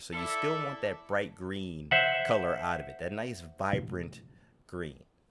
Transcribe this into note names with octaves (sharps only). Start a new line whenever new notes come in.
E4 A4 D5 E5
C5 E5 F#5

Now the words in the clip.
So you still want that bright green color out of it, that nice vibrant green.